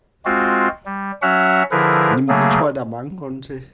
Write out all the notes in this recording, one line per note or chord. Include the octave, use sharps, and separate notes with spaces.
G#3 C4 F4 F#4
G3
F#3 C#4 F#4 E5 F#5 F6
D3 F3 E4 G#4 A#4 B4
C#3 F#3 A3 A#3 G#4